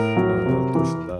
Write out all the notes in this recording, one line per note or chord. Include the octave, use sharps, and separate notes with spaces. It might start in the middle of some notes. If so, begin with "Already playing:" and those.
Already playing: A2 A#4
F#3
C3
E3